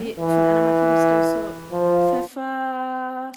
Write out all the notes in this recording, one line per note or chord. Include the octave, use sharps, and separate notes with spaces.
E3
F3